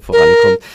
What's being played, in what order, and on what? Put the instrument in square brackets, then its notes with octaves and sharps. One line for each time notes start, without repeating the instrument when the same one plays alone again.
[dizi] A#4